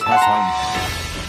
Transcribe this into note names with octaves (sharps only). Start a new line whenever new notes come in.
E6
A5
F#5
C6
A#5